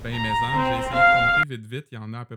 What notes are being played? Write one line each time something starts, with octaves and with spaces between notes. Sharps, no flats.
A#5
C4
F5